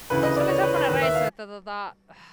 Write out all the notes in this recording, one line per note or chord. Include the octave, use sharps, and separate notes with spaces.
D2 C#3 E3 B4
D#5
D5
C#5
B4
B4
D#2 D#3 B4
E5
F5